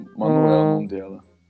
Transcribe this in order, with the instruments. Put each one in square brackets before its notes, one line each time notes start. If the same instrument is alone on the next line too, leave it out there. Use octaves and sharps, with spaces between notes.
[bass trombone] D#3